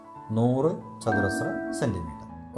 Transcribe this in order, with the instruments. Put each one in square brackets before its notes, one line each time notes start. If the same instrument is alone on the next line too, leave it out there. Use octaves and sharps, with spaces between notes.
[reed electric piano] A#3 C#4 D4 [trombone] E4 [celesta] F#5 G6